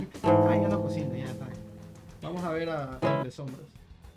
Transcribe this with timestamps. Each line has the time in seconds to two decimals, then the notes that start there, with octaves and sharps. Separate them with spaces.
0.24 G#2 E3 A3
3.02 E3 G#3 C#4 E4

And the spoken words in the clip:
Ah, ya no cocina, ya sabes. Vamos a ver a Entre Sombras.